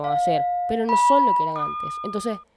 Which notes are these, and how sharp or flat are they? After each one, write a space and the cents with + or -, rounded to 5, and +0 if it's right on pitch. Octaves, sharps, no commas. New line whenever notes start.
F5 +25
B5 -20
D#6 -40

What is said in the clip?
van a hacer, pero no son lo que eran antes. Entonces,